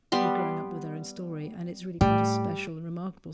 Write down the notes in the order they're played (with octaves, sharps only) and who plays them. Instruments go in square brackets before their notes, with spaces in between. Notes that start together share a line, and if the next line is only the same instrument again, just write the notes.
[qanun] G3 B3 C6
[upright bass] A2 [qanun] G3